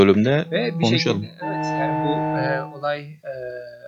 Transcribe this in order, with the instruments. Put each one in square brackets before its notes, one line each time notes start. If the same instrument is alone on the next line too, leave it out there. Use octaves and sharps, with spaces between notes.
[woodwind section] E3
[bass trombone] D#3 [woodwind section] F#5 A5